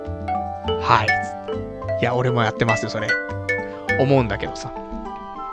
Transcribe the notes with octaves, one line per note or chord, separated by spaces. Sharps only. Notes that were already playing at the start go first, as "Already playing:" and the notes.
Already playing: A4
F#5
A4
F#5 A6 C#7
A4
E5
A4
E5 B6 E7
B4 F#6 B6
B4 A6 C#7
B4 A6 C#7